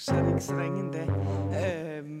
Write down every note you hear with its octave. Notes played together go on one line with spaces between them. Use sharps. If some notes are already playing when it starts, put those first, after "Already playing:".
G1 C4 C#4
C#3
G2